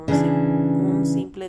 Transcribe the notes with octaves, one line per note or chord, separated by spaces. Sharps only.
C#3 E3 D4